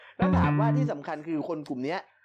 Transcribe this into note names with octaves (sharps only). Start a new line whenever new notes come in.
F#3
F2
D3